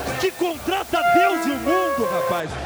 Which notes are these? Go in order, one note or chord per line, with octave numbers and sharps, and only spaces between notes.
F5
E4
C#5
C5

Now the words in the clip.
que contrata Deus e o mundo, rapaz.